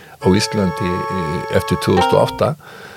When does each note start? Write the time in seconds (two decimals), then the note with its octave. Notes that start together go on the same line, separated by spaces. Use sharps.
0.22 A4 C#5 C#6
1.97 C4 A#4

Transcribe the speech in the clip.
á Íslandi eh, eftir 2008